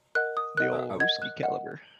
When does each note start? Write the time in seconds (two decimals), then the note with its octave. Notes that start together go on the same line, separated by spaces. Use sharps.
0.15 A#4 D#5 F#5 F#6
0.37 D#6
0.57 A#4 D#5 F#5 F#6
1.00 A#4 D#5 F#5 G#6
1.22 F#6
1.43 A#4 D#5 F#5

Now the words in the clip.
the Uh, old I- Ruski caliber.